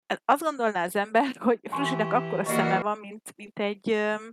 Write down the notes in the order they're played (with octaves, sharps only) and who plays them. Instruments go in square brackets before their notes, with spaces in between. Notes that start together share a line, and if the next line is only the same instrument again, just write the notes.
[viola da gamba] E3 G4 [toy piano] G#5 C6 C#6
[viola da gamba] E3 A#3 F#4 [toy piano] D5 D#5 C#6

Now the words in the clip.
Azt gondolná az ember, hogy Fruzsinak akkora szeme van, mint, mint egy,